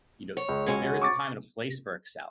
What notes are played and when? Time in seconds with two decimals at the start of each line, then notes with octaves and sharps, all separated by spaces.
0.37 C#5
0.49 C#2
0.66 F#3 G#3 C#4
1.02 C#6 D6 A6